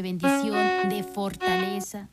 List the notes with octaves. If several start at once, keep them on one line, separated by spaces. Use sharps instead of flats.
C#4
F#4
F#4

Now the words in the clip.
bendición, de fortaleza,